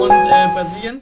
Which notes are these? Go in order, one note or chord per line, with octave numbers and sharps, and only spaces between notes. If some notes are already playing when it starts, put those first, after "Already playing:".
Already playing: F#4 B4
G#5
G#5